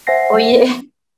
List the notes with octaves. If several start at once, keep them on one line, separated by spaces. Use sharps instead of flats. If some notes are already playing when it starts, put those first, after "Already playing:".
C5 E5 F#5 G#5 A#6 C7